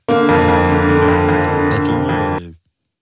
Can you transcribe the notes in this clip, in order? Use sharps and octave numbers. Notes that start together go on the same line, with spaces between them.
D3 A#3
F2
F2
D3
D3
F2
F2
D3
D3
F2
F2